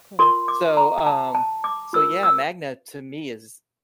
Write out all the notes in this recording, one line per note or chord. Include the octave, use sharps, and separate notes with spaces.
F4 A#4 C6
D6
A#5
A5
A5
D6
F4 A#4 E6
E6